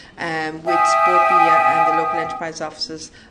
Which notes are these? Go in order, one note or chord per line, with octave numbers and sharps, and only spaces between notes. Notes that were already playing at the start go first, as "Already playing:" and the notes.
E5 G5 G#5 D#6